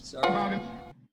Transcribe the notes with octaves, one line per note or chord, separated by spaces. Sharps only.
F4 B4 F#5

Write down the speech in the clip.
Sorry. About it.